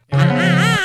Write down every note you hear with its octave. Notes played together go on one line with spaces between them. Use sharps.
C#3
F3
B3